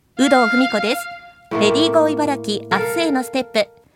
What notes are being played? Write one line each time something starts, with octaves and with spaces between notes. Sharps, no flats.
F5
A2 A3 A#3
A4 A#4 F5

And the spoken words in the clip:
有働文子です。レディーゴー茨城明日へのステップ。